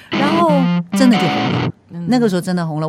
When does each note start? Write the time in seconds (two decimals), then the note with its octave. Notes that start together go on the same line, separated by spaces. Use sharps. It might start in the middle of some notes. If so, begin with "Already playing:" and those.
0.13 D3 G3 G#3 D#4 E4
0.49 F3
0.94 G3
1.14 G#3 C#4 E4 C5 D5 F#5
1.46 F#2 B2 D3 E3 F#3